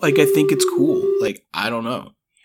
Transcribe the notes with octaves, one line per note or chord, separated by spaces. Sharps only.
F#4
G4
F#4
F4
F#4
G4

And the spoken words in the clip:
Like I think it's cool. Like I don't know.